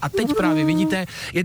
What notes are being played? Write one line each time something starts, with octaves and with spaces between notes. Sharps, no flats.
G4
A#3
D4
A4
D#4